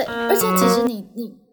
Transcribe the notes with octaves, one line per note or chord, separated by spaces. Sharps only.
A#3
F#3
A#3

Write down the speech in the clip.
对，而且其实你你